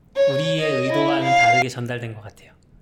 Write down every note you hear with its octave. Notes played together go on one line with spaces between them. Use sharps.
C#5
D#5
E4
F5